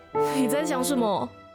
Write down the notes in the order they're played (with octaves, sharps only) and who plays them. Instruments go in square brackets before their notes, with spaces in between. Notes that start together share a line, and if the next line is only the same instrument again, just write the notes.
[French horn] D3 [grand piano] A4
[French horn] F3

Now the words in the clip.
你在想什么？